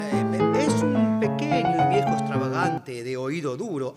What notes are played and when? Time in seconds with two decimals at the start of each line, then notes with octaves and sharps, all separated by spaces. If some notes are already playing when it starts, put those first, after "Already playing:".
Already playing: G#3
0.12 A2 G4
0.40 E3 G#4
0.53 A4
0.67 A2 A#4
0.81 B4
0.95 A3 E5
1.24 C#3
1.51 E3 F5
1.65 F#5
1.79 C#3 F#5
1.94 F5
2.06 A3 G5
2.34 C3
2.62 E3 G5